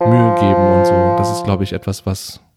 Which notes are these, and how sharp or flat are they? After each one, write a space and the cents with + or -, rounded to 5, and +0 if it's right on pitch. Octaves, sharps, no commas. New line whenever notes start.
F3 -10